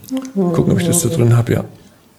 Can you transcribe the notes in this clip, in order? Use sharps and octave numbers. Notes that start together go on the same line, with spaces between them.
C4
G3
F3
E3
F3
G3
F3
E3
F3
E3